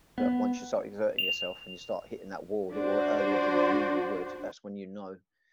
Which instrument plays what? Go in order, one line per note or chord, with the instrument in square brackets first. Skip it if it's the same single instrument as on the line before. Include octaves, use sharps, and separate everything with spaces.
[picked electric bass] B3
[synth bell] F7
[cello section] D4 F#4 C5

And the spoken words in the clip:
but once you start exerting yourself and you start hitting that wall a little earlier than you normally would, that's when you know